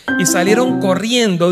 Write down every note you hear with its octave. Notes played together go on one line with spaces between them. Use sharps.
C4 G6
E4
F#3
C3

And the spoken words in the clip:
y salieron corriendo.